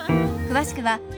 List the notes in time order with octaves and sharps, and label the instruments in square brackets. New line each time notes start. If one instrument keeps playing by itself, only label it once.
[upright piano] D#2 [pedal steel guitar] E3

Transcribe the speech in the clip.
詳しくは